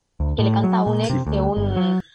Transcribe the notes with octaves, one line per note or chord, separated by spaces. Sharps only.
D2
A2
F#3
A#2
C3
D2
G1
F#3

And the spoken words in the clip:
que le canta a un ex que un